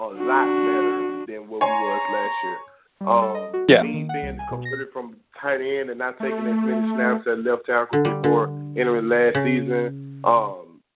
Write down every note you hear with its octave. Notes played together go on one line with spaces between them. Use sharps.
D4 F#4
C#5 G#5 A#5 C6
G3
A4
D#5
F#4
F3
A#3
D#3
F#5
C2
G#5
B2
A#6
A3
D3
G3
D3
C#3